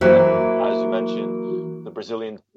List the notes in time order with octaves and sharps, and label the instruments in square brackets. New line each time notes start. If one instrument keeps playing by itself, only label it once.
[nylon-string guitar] E3 F#3 A#3 F#4 C5 E5